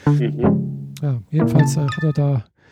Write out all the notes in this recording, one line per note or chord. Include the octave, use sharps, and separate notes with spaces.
D3
G2 C#3 F3 G3 G#3
A#2 A#3 E4
C#3 A5
D#6 A6